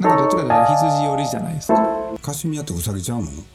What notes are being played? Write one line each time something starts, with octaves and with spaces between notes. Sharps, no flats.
D#4 A4 C#5 A#5 C#6
D5 D#5 F5 G#5 A5 D#6
A3 E4 A4 C5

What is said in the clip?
なんかどっちかというと羊寄りじゃないですか。カシミヤってウサギちゃうの？